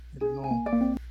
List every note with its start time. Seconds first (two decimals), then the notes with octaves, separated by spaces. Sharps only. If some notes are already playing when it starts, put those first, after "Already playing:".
0.21 D4 G#4
0.44 G#5
0.51 A#3
0.66 D5
0.72 A#3
0.81 C4